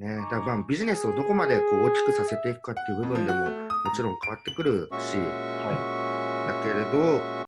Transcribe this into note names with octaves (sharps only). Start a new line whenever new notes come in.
D#4 G#5 A#5 C#6 D6
G#4
E5
F#5
F2
F3
F#4
A3
D#6
A#5
D7
F#7
A#2 G#3 C#4 F#4 E5 C#6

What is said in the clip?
ね。だからまあビジネスをどこまでこう大きくさせていくかっていう部分でももちろん変わってくるし、はい。だけれど、